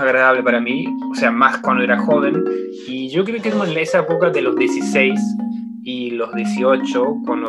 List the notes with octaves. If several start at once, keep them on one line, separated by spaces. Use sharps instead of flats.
C4
A#3
C4
C4
C4
A#3
G#3
C#4
G#3
A#3
C#4 F4
D#4 F#4
F#4 A#4
F#4 A#4
C#5
G#4 C5
C5
A#4 C#5
G#4 C5
F#4 A#4
F4 G#4
D#4 F#4
C#4 F4
C#4
G#3
G#3
G#3
A#3
A#3
G#3
G#3
C4
C4
C#4
C4
A#3
C4 D#4